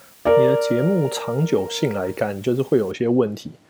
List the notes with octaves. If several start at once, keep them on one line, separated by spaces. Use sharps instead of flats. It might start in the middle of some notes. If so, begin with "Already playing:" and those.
A#4 D5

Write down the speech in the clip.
你的节目长久性来看，就是会有一些问题。